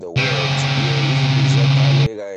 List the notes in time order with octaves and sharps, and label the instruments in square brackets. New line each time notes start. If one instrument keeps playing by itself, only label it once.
[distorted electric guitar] C#3 C4